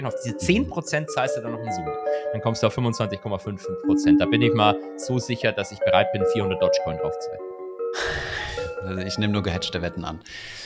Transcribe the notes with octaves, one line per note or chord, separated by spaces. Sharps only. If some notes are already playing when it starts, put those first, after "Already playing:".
Already playing: G4
C5
D#4
D#4
G4
C5
A4
D5
E4
F#5
A4
D5
D5
G5
B4
C6
D5
G5
G4
A#4
D4
D4
G4
A#4
E5
G5
C5
A#5
E5
G5
C#5
F#5
A#4
A5
C#5
F#5
A#4
D#5
F#4
F#4
A#4
D#5
D#5
G#5
B4
B4
D#5
G#5
G#4
B4
E4
E4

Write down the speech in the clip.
Und auf diese 10 mhm. Prozent zahlst du dann noch einen Soli. Dann kommst du auf 25,55 Prozent. Da bin ich mal so sicher, dass ich bereit bin, 400 Dogecoin drauf zu wetten. Also ich nehme nur gehatchte Wetten an.